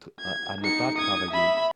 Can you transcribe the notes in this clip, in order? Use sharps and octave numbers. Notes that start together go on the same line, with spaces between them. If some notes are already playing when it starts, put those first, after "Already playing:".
G#6
D#4 C#7
D#6 G#6
E5 B5